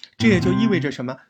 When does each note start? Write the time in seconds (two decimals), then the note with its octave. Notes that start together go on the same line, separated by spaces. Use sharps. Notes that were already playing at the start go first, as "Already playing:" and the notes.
0.20 A2
0.26 A#2
0.31 F#2
0.37 E2
0.42 C3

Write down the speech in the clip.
这也就意味着什么？